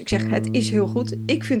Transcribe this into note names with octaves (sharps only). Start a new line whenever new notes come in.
A2